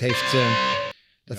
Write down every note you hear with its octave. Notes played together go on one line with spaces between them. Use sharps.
C5 D5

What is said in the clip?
heeft, dat